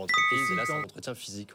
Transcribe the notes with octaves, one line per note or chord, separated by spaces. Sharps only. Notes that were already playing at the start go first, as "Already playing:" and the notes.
D#6 B6 C#7